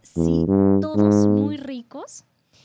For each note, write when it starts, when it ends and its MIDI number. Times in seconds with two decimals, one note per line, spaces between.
0.17 0.46 40
0.48 0.79 43
0.95 1.50 44